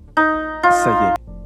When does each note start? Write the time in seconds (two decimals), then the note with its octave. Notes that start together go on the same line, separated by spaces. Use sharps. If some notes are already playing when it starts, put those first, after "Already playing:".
0.17 D#4
0.63 F4